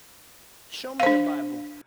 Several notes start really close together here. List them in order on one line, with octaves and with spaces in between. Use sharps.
F5 C5 D4